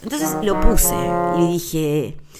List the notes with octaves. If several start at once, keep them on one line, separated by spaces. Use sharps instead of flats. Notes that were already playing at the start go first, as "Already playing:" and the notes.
D#3 F#3
D#3 F#3
C#3 F3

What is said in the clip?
Entonces lo puse y dije,